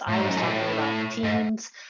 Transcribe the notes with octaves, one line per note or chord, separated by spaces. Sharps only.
A2
G#2
F#2
G#2
B2
A2
G#2